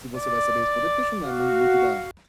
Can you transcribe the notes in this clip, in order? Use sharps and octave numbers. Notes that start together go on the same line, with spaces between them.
D5
F#4 F5